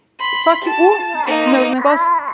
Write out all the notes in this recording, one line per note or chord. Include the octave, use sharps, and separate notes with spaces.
B5 C6
A5
A#3 D#4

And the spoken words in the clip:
Só que o meus negócios,